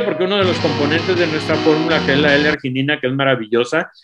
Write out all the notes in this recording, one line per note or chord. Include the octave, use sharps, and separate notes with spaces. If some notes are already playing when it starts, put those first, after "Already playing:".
Already playing: B4 D#5
G#2 F3 A#3
B4
F#4 A#4
D#4 F#4
F#4
F4 G#4
F4 G#4
D#4 F#4
F2 F3 B3 F#4 A#4
G#4 B4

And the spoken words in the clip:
Porque uno de los componentes de nuestra fórmula, que es la L-arginina, que es maravillosa,